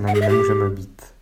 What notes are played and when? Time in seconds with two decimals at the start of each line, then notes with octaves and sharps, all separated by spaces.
0.07 F#5
0.15 G#4
0.22 E5
0.29 G4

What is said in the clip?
na ní nemůžeme být